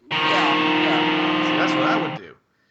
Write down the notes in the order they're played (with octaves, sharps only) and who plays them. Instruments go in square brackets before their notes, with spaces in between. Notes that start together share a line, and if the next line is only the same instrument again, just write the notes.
[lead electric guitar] D#3 F3